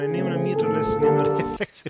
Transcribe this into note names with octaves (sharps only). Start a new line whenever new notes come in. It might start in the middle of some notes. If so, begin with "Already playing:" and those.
Already playing: G#4
C#3 E3 A3 C4
A2 F3 A#3 A4
D3 G3 A#3 A4